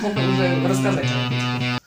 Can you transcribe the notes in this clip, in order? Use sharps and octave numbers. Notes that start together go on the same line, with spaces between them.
C3
B2
B2
B2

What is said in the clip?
уже рассказать о вот этих вот,